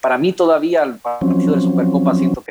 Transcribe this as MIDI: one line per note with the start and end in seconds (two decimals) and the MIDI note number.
1.21 2.34 53
1.21 2.34 54
1.21 2.34 60
1.21 2.34 61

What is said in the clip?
Para mí todavía el partido de Supercopa siento que